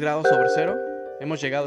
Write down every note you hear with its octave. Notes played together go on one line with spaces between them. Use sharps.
G4 A#4 C5 F#5 F#6 G6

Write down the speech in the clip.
grados sobre cero. Hemos llegado